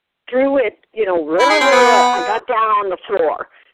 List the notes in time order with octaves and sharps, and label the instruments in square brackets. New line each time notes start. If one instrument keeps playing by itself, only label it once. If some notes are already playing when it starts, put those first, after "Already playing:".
[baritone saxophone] E4
G#4
C4
B3